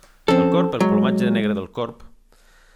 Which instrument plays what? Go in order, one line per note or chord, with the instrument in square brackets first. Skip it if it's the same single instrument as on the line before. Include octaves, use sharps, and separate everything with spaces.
[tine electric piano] F3 C#4 [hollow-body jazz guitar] C4 A4
[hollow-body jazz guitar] F#3 [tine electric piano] G#3